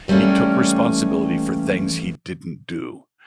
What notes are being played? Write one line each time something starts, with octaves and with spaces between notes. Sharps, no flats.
E3 G3 A3 A#3 C#4